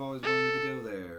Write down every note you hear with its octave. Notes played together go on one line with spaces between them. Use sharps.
A4